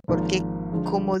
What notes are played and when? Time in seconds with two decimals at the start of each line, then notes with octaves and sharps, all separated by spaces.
0.08 G#1 G#2 F3 A#3
0.72 D3 F3 G#3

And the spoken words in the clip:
porque, como